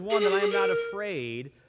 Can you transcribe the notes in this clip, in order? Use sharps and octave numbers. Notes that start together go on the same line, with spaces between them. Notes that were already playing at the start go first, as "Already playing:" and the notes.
G#4
G#4
G4
G#4
A#4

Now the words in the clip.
one that I am not afraid